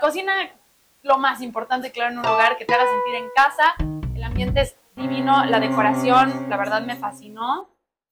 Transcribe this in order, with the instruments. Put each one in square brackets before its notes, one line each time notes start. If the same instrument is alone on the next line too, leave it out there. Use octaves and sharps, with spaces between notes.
[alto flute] E5 [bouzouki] A5 A#5 [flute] D6
[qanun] B4
[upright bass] D#3
B1
F#2 F#3
E1 A1
[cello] C3 C#4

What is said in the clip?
cocina, lo más importante, claro, en un lugar que te haga sentir en casa, el ambiente es divino, la decoración, la verdad me fascinó,